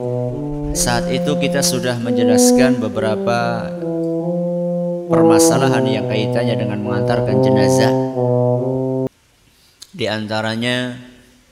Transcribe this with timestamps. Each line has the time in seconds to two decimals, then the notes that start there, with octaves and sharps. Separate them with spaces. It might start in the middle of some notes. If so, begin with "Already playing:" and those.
Already playing: B2
0.31 D3
0.74 F3
2.04 B3
2.92 G3
3.35 F3
3.79 E3
4.22 F3
5.09 E3
5.52 C3
5.96 B2
6.83 B2
7.27 C3
8.14 B2
8.58 C3